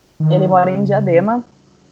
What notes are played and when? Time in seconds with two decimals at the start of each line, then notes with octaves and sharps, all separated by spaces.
0.20 D#3
0.52 C#3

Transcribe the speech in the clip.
Ele mora em Diadema.